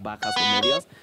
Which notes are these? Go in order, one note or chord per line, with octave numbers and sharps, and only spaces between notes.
F#5
B3
C#5